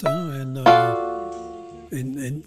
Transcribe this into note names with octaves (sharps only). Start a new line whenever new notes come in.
E5
F4 F#4 A4 D5 F5